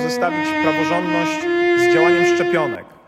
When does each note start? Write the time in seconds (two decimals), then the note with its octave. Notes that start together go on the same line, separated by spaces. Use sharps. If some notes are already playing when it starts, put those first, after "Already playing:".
Already playing: B3
0.30 D#4
1.06 D#4
1.46 F4